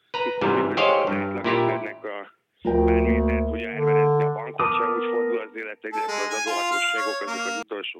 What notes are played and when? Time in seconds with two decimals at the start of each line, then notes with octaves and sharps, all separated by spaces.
0.14 B4 A#5
0.41 G#2 C3 E3 G3
0.77 G4 G#4 C5 C#5 D#5 F5
1.07 G2
1.44 A#2 E4 G4
2.65 D2 F3 A#4 G5
3.04 A#3
3.72 D3
4.60 B3 A#4 A5 D6 D#6
5.93 A4
6.08 G#3
6.30 G#5
6.46 F4
6.71 F5
6.98 C#5
7.28 A#3